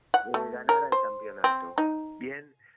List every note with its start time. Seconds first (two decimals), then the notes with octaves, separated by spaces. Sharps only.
0.14 F#5
0.34 A3
0.69 A#4
0.92 C5
1.44 C4
1.78 D#4